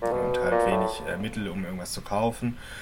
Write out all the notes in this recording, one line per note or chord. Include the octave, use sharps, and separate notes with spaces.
A#2
B2
A#2
A2